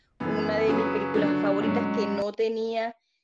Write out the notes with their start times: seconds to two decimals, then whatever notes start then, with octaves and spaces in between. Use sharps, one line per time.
0.20 F#2 E3 B3
0.67 C#3 F#3 C#4 G#4 B4
1.14 D3 F#3 A3 D4
1.61 G#2 F#3 C#4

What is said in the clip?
Una de mis películas favoritas que no tenía